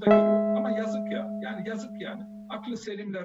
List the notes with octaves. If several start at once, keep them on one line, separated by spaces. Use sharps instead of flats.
G#3 E5